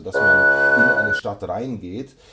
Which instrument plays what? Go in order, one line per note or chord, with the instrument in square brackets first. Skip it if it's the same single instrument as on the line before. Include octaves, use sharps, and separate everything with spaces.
[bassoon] C#2 [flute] F#6